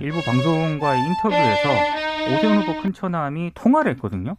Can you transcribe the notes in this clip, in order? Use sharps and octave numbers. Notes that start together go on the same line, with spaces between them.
C#5
A5
D4
D#4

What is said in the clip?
일부 방송과의 인터뷰에서 오세훈 후보 큰 처남이 통화를 했거든요.